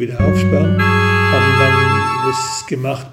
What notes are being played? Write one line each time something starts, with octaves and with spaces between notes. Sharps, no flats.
G2 F#3 C#5
D4
G#4 A5 C#6 E6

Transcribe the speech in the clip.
wieder aufsperren haben dann das gemacht